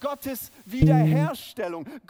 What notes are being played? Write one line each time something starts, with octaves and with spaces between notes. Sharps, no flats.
D#3